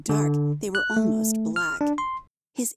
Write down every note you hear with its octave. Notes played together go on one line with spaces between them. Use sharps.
D3
F#6
A3
F6
D4
C6